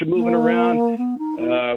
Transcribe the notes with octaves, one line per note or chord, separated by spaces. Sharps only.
A#3
B3
D#4
E4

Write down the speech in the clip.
are moving around uh,